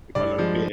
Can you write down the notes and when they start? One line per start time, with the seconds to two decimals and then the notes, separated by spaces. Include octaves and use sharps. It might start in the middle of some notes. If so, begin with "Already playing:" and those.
0.15 G2 D5
0.38 F3 G#3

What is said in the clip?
quite a lot of beer.